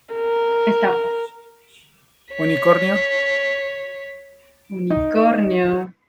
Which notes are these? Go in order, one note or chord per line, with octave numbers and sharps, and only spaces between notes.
A#4
C#5 B6
D#4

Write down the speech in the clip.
Startup. Unicornio. Unicornio.